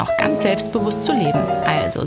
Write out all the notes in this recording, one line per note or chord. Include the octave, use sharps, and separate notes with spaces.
E5
A2 E3 G#3 D#5
D#5
E5
A2 E3 G#3 F5
G5
F#5
F5
F#2 D#3 G3 E5
F5
F5
E5